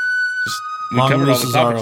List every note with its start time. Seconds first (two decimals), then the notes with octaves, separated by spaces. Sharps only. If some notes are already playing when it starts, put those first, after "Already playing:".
Already playing: F#6
0.48 D#6